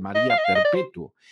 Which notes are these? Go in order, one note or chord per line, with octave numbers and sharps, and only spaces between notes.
D#5
F5
D#5
F5
D#5
D5
C5